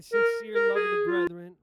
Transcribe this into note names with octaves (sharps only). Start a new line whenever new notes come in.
A#4
A#4
G#4
F4